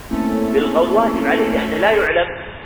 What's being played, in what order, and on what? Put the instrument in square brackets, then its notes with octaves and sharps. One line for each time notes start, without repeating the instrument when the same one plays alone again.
[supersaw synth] A3 C#4 A4 [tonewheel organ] A#3 C4 E4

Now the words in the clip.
بالقول واجب عليه لأنه لا يعلم